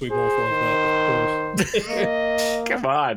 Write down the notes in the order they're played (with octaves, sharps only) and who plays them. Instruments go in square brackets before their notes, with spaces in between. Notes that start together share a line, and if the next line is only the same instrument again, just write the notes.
[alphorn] G#4 [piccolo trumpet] C5
[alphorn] D#3
[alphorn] A#3 [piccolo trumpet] D#5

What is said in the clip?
we both love that. Of course. Come on,